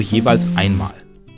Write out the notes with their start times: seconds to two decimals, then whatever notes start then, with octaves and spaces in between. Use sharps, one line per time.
0.13 A#3
0.29 F3
0.63 G2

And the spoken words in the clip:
jeweils einmal.